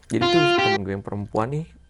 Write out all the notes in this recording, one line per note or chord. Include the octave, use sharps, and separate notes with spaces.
F4
G4